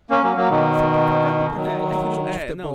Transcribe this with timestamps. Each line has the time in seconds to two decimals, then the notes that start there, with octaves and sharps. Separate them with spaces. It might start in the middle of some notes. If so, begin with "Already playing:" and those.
0.10 A#3 C#4
0.23 F#3 A#3
0.37 F#3 A#3
0.50 B2 D#3
1.57 D#3 F#3